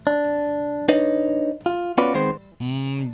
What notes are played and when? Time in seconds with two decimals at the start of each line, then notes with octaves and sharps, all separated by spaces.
0.07 D4
0.88 D4 D#4 B4 C#5 D#5
1.66 F4
1.98 B3 C#4 F4 F#4 B4 D5
2.14 D#3 G#3 B3 C4 C5